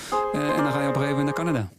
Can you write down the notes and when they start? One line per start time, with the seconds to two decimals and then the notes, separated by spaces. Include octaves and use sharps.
0.12 G#4 C5
0.49 C5
0.58 A#4 D5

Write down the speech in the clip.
Eh, en dan ga je op een gegeven moment naar Canada.